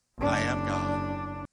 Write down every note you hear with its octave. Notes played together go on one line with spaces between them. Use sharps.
F#1 D4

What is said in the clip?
I am God.